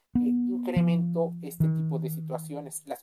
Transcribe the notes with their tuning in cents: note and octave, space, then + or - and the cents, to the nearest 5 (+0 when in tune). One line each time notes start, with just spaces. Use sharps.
B3 -20
F3 -25
D#3 +45